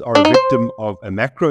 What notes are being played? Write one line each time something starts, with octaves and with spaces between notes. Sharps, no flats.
D4
D#4
C5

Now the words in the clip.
are a victim of a macro